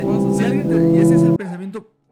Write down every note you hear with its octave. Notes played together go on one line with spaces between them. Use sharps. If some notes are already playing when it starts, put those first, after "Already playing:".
Already playing: C#2 C3 E3 G3
C#2 C#3 E3